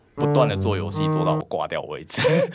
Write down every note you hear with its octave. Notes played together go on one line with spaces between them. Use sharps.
D3
G2
D#3